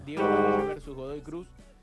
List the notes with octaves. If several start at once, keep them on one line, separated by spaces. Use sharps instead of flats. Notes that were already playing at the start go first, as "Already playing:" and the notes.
G#2 G3 F#4 G4